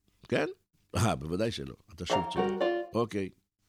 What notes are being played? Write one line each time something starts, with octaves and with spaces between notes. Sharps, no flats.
E3 F5 A#5
G3 F#4 A4 A#4
F4 D5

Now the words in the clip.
כן? אה, בוודאי שלא, אתה שוב צודק. אוקיי,